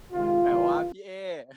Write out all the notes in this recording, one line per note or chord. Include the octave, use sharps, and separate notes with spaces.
C3 D#3 G#3 F4
C#3 E3 G3 A#3